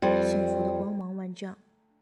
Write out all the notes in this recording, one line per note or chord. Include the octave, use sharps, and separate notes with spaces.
F2 G3